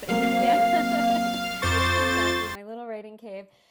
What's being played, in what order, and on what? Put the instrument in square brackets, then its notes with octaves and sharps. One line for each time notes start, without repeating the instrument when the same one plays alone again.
[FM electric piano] F#3 A#3 C4 [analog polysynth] F5
[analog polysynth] F2 C5 A6 [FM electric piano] C#6 D6